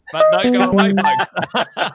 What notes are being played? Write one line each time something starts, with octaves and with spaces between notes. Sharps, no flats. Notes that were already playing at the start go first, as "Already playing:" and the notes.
D#5
B3
G3
A5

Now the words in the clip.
But don't go away, folks.